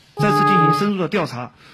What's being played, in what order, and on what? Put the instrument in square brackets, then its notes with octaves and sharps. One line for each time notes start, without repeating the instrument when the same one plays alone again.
[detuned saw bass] D3 [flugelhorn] G#4